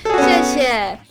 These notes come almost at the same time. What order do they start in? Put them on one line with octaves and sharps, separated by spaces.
A4 G#4 F#4 C#4 B3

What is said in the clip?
谢谢。